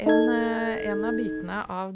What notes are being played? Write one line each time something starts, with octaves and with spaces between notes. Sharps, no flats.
D#4 A4 G#6